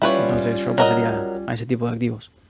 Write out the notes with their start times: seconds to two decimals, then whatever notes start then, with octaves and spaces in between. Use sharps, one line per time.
0.02 G3 C#4 E4 F4 B4 C#5
0.78 F#3 A#4 D#5